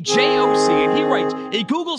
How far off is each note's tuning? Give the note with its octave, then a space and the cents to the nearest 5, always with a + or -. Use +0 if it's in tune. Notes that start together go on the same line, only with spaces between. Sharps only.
D#3 +5 C4 +0 G#4 +0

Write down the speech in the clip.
JOC, and he writes a Google